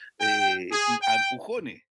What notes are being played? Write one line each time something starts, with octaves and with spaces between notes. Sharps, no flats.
G5
G#4
G5